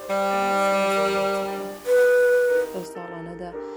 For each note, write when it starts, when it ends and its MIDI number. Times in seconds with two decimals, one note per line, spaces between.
0.09 1.75 55
1.86 2.60 71